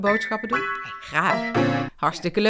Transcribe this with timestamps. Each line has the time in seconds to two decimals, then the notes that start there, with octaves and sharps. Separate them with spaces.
0.06 A6 B6 C#7
0.53 C#6 E6 F#6 G#6 B6 D#7
1.30 A#3 E5
1.55 A#2 D3 C4 C#4